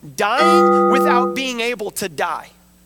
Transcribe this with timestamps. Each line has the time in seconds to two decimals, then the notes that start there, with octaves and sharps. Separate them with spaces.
0.37 G3 F4 B4 D#6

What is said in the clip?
dying without being able to die,